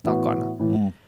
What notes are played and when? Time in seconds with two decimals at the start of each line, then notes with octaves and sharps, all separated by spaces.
0.04 A2 E3 B3 F#4 B4
0.59 A2 E3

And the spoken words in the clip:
takana. Mm.